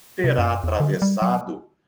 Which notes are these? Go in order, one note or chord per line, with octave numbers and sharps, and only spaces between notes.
C3
F#2
E2
D3
G3
F#3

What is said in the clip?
terá atravessado